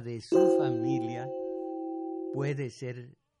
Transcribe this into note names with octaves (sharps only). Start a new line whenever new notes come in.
E4 F#4 C5 G5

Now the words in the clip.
de su familia puede ser